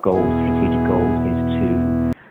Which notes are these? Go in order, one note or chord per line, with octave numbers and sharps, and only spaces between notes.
E2 B2 B3 E4 G#4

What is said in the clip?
goals, strategic goals, is to